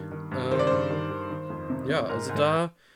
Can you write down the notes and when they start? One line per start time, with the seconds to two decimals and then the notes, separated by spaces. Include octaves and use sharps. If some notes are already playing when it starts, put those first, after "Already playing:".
Already playing: G2 D#3
0.12 D#3
0.31 G2
0.51 D#3 C5
0.59 D5
0.67 G2 C5
0.91 D#3
1.10 D#3
1.30 D#3
1.50 F2
1.70 C3
1.89 C3
2.09 G#2 A#4
2.29 G#2